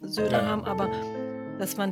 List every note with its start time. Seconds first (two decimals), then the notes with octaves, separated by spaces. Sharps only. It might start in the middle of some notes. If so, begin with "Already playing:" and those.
Already playing: D#3
0.17 F1 C5 D#5
0.33 D5 F5
0.50 F1
0.66 A4
0.82 A2 A4
1.14 C4
1.46 D#3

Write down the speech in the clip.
Söhne haben, aber dass man